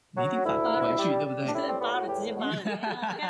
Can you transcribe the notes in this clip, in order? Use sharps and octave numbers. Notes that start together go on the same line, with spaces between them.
F#3
D2 E4
D2
G3
G3
D4
A2 E4
C4
A2 B3
F#4
E2 G4
B2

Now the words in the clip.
你一定反驳回去，对不对？是 扒了，直接扒了。